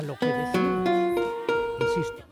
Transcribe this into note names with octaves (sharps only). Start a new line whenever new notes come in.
B3
F#3
F4
A#4
A#4
A#4